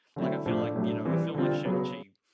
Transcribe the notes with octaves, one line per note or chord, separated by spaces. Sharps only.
D3 F#3 A3 C4 E4
A2 F3 A3 D4
A2 F#3 A3 D4
E3 G3 C4
D3 G3 C4 F4
C#3 F#3 B3